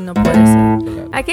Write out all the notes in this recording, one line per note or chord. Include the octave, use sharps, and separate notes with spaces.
G#2
E2
A2